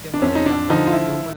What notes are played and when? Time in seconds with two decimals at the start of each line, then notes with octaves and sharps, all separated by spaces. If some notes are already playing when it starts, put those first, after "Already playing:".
0.14 D4
0.22 F2 C#4
0.35 D#4
0.46 D4
0.69 D3 F3 D#4
0.87 F4
0.92 E4